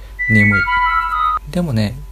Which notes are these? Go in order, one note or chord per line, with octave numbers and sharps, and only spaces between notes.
B6
C#7
F6
B5
E6
D#6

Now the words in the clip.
眠い。でもね